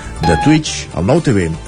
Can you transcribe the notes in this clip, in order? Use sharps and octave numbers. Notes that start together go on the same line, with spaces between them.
G#5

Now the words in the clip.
de Twitch, el 9 TV